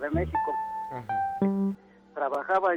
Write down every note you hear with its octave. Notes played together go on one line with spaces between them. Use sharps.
D#2
A5
G5
G3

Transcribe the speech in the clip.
de México. Trabajaba